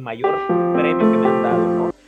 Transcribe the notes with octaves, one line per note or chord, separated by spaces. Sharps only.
G4
F3
C4
A3
G4
F3